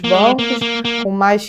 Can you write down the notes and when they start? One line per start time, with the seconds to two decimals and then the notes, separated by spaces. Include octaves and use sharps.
0.04 A#3
0.14 G#3
0.39 A#3
0.62 A#3
0.85 A#3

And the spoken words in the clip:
bancos, com mais